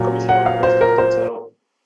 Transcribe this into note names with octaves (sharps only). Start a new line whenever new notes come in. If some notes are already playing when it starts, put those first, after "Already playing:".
Already playing: A#2 F#3
F#5
F5
C5
A#4
C5